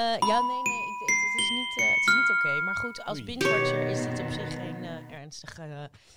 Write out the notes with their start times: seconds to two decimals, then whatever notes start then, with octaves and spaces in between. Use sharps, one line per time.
0.22 B5
0.66 D#7
1.08 C7
1.39 G7
1.79 C#7
2.08 F6
3.41 B2 D#3 B3 G4 C#5